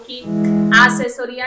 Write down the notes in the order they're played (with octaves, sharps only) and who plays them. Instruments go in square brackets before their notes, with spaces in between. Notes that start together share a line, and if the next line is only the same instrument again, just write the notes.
[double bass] E3 G#3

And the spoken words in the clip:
que a assessoria